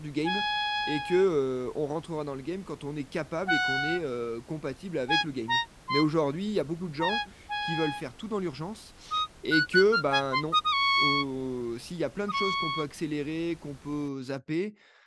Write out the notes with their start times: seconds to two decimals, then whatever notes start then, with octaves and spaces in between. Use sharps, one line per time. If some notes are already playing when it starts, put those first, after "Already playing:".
0.25 G#5
3.47 F#5
5.09 G#5
5.48 A#5
5.88 C6
7.00 A#5
7.09 G#5
7.49 G#5
9.11 D#6
9.51 F#6
9.74 F#6
9.92 F6
10.11 G#5
10.32 C6
10.53 D#6
10.65 D#6
10.73 C#6
12.28 D#6
12.33 C#6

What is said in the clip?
du game et que euh, on rentrera dans le game quand on est capable et qu'on est euh, compatible avec le game. Mais aujourd'hui, il y a beaucoup de gens qui veulent faire tout dans l'urgence et que ben non. S'il y a plein de choses qu'on peut accélérer, qu'on peut zapper,